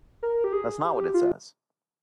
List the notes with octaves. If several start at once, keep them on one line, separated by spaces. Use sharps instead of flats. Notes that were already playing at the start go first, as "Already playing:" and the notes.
A#4
G4
G#4
G4
F4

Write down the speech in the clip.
That's not what it says.